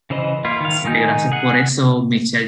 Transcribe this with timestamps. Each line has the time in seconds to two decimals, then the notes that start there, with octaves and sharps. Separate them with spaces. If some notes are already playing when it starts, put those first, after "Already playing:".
0.10 C#3 E3 C5 D#5
0.45 A#3 E4 F4
0.61 D#3 F5
0.85 D#3 G#3 D#4 G#5 G6
1.32 G#4 F#5